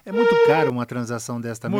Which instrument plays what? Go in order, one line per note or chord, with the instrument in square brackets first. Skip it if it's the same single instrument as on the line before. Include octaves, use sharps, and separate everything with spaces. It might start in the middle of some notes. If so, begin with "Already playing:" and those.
[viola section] A#4